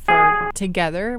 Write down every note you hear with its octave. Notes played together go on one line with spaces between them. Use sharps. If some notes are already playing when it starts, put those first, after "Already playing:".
G#4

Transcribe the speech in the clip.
for together.